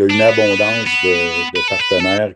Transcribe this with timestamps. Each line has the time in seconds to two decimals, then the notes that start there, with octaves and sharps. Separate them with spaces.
0.10 D4
0.29 B3
0.86 B3
1.56 B4
1.68 A4
1.80 B4
2.00 A4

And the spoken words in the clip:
a une abondance de, partenaires